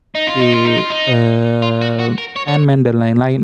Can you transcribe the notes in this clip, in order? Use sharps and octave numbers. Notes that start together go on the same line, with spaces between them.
D#4
F4
D#4
F4
D#4
F4
D#4
F4
F#4
F#4
A#4
C#5
C#5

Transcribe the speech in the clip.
si, eee, Ant-Man dan lain-lain.